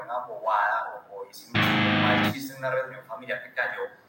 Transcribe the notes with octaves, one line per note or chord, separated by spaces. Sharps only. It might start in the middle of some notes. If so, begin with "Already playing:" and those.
D#2 G#2